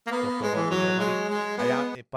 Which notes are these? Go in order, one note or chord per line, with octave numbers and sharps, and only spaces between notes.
A#3
B3
G#3
E3
F#3
G#3
G#3
B3